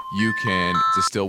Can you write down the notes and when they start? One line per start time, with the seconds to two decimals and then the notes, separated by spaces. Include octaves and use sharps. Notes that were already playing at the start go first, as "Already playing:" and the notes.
Already playing: C6
0.19 A6
0.47 C6
0.75 E6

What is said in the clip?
you can distill